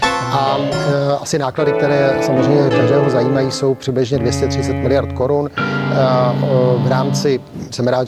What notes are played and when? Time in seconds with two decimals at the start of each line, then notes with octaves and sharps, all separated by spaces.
0.02 C4 F4 B4 A5 C#6 A6
0.21 B2
0.47 G#3 C5 D5
0.72 D#3 F#3 C#4 F4
1.59 A2 E3 D4 A4 B4
2.36 D#3 C4 D#4 E4 F#4
2.71 A#2 D4 G#4 A4 B4
3.04 D#3 C4
4.15 F2 C#3
5.58 C#3 G3 B3 A#4 F6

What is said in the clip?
A asi náklady, které samozřejmě každého zajímají, jsou přibližně 230 miliard korun v rámci, jsem rád,